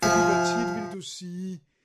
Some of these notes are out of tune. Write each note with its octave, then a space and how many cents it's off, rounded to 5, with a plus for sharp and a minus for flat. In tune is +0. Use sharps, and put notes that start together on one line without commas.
F3 +0 E5 +0 G#5 +25